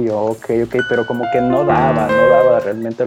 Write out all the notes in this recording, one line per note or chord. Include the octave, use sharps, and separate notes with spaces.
F#6
F5
F4
D#2
C5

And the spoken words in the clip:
Y yo, ok, ok, pero como que no daba, no daba realmente